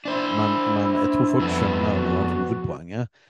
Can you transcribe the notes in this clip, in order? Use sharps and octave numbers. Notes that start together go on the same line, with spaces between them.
D4 E4 C5
F2 B3
F#4